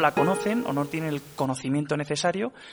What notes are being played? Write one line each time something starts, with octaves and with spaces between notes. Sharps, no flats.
G#4 A#4 G#5